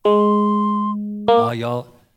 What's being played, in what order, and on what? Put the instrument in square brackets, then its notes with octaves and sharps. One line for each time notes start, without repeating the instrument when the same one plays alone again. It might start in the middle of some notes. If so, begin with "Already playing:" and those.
[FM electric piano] G#3 [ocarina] C6
[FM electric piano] A#3 [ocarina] D6